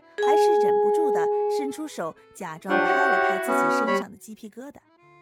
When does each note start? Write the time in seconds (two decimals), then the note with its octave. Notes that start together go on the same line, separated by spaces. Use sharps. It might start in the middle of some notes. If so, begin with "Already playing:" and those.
0.18 G#4 G#5
2.69 F3 F#3 D4 G4 C#5 F#5
2.87 E4 F#4
3.47 B3 C#4
3.87 G3 C#5 B5